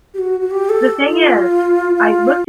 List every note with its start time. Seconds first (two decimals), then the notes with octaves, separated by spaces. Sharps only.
0.14 G4
0.19 F#4
0.41 F#4
0.51 G4
0.69 A4
1.06 F4
1.96 F4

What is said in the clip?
the thing is, I looked